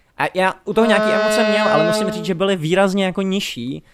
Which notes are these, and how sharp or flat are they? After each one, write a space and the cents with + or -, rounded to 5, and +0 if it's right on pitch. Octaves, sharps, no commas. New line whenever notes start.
A3 -45